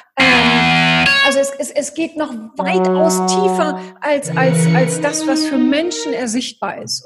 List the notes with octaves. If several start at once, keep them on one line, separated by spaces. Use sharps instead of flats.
E2
C#5
F#3
C#3 E3 A#4 B4 C#7
D#4
A#4